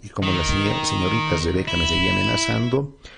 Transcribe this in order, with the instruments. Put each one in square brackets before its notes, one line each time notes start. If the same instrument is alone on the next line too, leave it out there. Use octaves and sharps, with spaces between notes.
[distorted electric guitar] D#3
E4